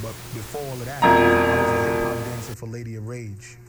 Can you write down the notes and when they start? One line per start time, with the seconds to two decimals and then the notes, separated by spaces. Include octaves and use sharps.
1.02 E1 F2 A#5